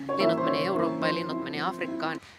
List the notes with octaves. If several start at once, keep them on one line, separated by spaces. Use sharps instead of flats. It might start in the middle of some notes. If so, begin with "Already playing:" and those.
Already playing: C#3
C#5
E3 A#3 C#4 E5
C5
C#3 C#5
E3 A#3 C#4
F3 C5
C4 E4
F3
C4
E4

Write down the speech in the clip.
linnut menee Eurooppaan ja linnut menee Afrikkaan,